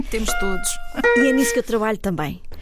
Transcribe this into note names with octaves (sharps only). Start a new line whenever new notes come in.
F5
A#4